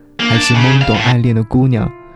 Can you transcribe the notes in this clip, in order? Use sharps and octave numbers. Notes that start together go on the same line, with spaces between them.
A#3
D4
C#3
F5
A2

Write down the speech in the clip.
还是懵懂暗恋的姑娘，